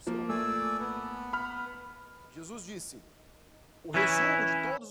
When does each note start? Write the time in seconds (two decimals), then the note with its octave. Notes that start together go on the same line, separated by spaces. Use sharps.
0.07 F3 A#3
0.29 A3 D5 G#5 E6
0.79 B3
1.33 B5 F6
3.94 E3 C#4 E4